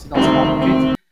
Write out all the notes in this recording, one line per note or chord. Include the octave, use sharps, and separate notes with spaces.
D2 C3 D#3 G3 C4
C4